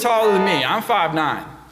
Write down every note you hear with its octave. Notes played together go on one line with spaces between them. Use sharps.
A#4 B4 D#5 F#5 A5 A#5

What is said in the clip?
taller than me. I'm 5'9.